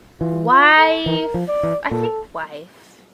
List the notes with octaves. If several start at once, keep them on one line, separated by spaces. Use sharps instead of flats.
E3 F4
F4
A4
E3 A#4
F3
D5
E3
A#2 A4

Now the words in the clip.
wife. I think wife.